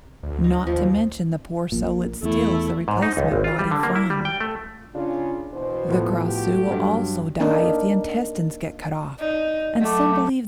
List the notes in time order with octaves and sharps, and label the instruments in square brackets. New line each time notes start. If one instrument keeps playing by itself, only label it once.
[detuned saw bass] D2
[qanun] D#4
[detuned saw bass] D#2 [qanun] F3
[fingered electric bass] A#1 A#2
[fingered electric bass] E2 [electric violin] A3 E4
[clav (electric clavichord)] G#2
D#4
C#2
G#1
F4
G3
D3
A#3
E4
G3
G5
A3
[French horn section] C#3 F4 [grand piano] D4
[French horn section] B2 E3 C5
[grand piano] A2 F3 B3
[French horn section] A3 F#4 G4
[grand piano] G2 F#3
[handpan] A#3 D4 D#4
[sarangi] D#4 [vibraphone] D5
[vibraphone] F#3 D6 [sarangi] A3